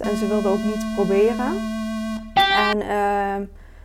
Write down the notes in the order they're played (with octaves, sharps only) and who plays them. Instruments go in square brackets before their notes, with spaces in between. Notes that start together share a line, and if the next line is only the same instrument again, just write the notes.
[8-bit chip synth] A3
[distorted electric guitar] G4 [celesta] G5